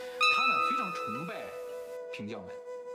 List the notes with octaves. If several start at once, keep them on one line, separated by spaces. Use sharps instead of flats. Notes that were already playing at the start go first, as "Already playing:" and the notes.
D#6 E6